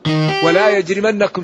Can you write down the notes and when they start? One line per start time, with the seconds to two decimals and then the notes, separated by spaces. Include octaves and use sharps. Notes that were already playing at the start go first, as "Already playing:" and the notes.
0.06 D#3 D#4
0.28 G4